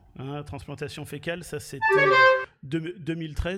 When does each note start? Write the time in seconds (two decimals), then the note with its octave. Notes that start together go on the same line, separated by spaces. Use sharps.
1.82 A5
1.89 G4
1.96 C#5
2.04 G4
2.11 C5